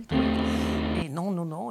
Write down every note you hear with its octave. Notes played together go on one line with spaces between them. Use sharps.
D#2 A3 C4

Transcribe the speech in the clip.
le truc. Et non, non, non.